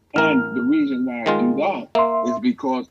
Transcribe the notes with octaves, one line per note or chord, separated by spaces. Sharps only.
A1 A#4 F6
D#3 G#3 F4
A#3 E5 C6